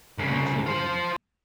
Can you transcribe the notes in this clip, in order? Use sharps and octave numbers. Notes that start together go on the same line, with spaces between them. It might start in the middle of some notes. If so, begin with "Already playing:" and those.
C2 C#3
F4 C5